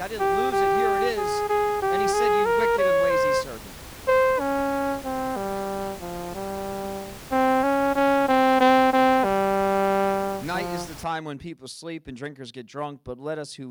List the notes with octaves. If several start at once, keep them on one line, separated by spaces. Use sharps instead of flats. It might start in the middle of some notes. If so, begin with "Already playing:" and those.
G4
G4
G#4
G#4
G4
G#4
A#4
C#5
C5
C5
C#4
C4
G3
F3
G3
C4
C#4
C#4
C4
C4
C4
G3
F3